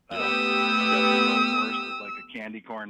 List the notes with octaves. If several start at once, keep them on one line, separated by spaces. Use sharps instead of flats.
A3 B3 G4 D#6 E6